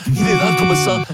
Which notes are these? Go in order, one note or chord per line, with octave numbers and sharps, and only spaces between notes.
F#4 D6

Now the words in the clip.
il est là comme ça,